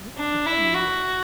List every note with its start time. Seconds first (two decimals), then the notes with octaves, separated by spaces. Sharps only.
0.18 D4
0.46 E4
0.74 F#4